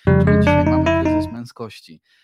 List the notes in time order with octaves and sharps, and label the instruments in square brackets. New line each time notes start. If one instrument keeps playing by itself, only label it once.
[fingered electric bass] F1 F2 C#3 [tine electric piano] G3
[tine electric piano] G#3
D4
D#4
E4
D#4